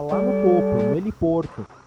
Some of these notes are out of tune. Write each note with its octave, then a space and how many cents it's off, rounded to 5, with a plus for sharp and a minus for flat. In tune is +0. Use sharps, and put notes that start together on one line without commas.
G3 +0 A4 -30 D5 -35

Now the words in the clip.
lá no topo, no heliporto,